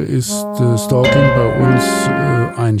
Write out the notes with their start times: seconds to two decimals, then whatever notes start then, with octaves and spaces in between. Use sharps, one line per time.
0.24 G#3
1.04 A#1 C5 C#5 C7 F#7
1.60 F#3 G#3 C#4 F4 G4